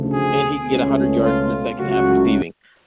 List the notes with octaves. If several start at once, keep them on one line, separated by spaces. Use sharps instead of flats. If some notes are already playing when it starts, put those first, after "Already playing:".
Already playing: D2 C#3 F3 A3
G#4
C#2 B2 A3 C#4
F4
C#2 C#3 F#3 A3 F#4